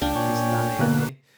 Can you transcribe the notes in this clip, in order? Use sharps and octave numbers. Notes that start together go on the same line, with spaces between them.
C#2 D4 F5 G5
A#2 C#4 C#5 G5
B2 D3 A#3 F#6